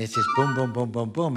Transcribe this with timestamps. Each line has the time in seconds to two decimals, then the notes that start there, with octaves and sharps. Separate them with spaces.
0.15 E6
0.21 F6
0.28 D6
0.35 A#5
0.41 F#6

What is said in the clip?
It's just boom, boom, boom, boom, boom.